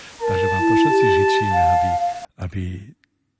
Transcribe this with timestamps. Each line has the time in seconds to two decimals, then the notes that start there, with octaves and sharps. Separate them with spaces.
0.21 A#4 A5
0.59 E4
0.89 G4
1.52 F5